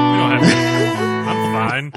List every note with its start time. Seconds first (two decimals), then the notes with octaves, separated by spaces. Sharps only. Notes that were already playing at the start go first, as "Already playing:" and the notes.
Already playing: B2 D4
0.38 E4
0.96 A2 E3 F#4
1.26 A4